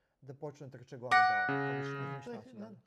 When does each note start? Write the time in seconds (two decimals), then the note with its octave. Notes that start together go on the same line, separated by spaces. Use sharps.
1.11 F#5 D6 A#6
1.49 C#3